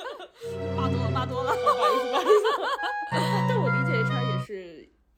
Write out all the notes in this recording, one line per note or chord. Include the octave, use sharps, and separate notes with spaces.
F#2 C3 A#4 E5
B4 F#5 G5 D6
G#5
C3 F#3 B4 A#5
F5
F5
D#5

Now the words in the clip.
骂多了骂多了。哦不好意思，不好意思。但 但我理解 HR 也是